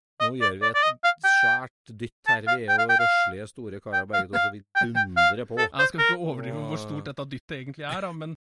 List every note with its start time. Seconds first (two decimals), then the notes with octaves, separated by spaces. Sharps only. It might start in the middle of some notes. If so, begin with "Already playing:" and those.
0.20 D#5
0.41 D5
0.62 D5
0.75 D5
0.83 D#5
1.04 F5
1.24 G5
2.27 A5
2.48 F5
2.69 G5
2.78 F5
2.89 G5
2.99 F5
3.93 G5
4.14 F5
4.34 F5
4.76 G5
4.96 G5
5.17 F5
5.58 A4
5.79 C5
5.98 A#4